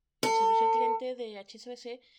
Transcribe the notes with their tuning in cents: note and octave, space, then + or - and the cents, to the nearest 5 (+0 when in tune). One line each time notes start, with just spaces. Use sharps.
A4 +35